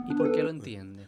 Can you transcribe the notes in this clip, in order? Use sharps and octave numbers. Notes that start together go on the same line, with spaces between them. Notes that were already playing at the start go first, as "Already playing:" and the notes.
Already playing: B3
D4
B4
D4 A4